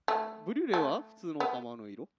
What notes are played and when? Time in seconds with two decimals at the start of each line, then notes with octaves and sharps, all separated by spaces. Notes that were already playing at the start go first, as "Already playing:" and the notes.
0.08 A3
0.74 A3
1.40 B3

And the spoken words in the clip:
ブリュレは普通のお釜の色？